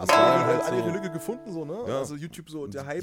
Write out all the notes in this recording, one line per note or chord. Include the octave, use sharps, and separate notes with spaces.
D3 E4